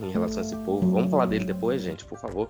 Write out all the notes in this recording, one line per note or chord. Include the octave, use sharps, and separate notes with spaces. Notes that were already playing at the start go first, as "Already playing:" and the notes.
A3
F#3